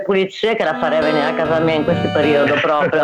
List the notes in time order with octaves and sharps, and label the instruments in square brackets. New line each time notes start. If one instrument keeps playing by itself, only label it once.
[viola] B3 E5
[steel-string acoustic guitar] C#4 D#4 A4 [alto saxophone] C5
[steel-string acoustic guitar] D#2 C3 D#3 [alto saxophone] A#3
[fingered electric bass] G#2 F3 [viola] D5 F#5
[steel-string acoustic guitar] C#3 F4 [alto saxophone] A#3